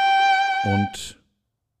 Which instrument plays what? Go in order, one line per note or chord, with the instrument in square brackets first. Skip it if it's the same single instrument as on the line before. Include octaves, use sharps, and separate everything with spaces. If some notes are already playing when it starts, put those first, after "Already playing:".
Already playing: [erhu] G5